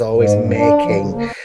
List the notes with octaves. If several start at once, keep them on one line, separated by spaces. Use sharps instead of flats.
G#2
G2
D4
F3
C#3
A#3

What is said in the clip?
always making